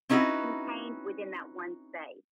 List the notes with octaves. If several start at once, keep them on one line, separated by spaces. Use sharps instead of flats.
C4 C#4 D#4 E4 F#4 B4